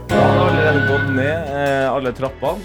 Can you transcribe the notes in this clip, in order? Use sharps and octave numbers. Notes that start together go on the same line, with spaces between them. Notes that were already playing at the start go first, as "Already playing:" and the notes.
G#2 C#3 F3 G#3 D5 F#6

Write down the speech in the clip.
Da hadde jeg allerede gått ned eh, alle trappene.